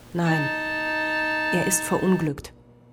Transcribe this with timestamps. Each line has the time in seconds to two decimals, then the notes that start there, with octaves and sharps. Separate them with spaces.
0.24 D#4 A5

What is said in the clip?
Nein. Er ist verunglückt.